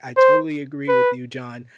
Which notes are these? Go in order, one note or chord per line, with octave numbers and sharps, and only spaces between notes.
C5
B4